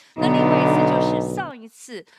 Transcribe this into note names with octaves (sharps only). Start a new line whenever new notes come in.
B1 D3 B3 D#4